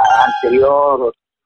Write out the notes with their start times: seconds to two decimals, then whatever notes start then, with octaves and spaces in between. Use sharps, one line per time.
0.05 G6
0.10 F6
0.15 G5
0.20 G#5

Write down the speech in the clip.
anterior